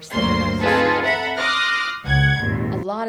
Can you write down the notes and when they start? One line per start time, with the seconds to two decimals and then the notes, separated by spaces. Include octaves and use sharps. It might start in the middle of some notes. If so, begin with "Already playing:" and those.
0.12 G1 D2 F#3 A#3 C5 C6
0.60 C4 D#4 F4 G#4 A4 B4
1.03 A4 E5 F#5 A#5 B5
1.36 C6 D6 D#6 F6 F#6 A#6
2.05 C#2 F#5 G#6
2.38 G#1 D#2 A#2